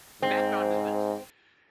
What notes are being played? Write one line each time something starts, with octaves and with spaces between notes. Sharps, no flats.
G#2 C4